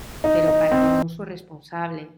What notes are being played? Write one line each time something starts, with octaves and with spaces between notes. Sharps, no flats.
D#4
D#4
C4